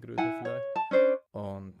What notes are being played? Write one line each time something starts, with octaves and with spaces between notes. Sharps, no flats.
E4 F#5 G#5
C#5
A5
C#4 D4 C5 D5